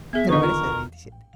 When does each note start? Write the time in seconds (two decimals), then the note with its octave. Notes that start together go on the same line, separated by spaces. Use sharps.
0.13 B3 G#4 E5
0.29 D3 D#3 D#4 B4 D#5 C#6
0.43 F4 A#4